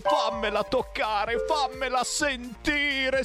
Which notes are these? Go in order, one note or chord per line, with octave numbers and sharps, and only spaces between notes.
D5 G5 B5 C6 F#7
A4 C5